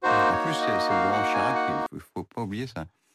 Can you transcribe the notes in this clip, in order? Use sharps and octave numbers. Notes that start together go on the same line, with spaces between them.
A#3 D#4 F#4 C5
C#5
D#5
F5
F#5
G#5
F#5